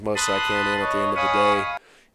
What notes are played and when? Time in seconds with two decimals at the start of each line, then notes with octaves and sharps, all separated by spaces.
0.15 A5 B5 C6 D#6 F#6
0.82 C#5 D#5
1.16 F5 G#5 B5 C#6 D#6